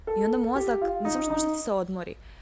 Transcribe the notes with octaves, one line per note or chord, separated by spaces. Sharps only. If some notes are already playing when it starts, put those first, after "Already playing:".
A4
G4
F4
D#4
D#4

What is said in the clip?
I onda mozak, ne samo što može da ti se odmori,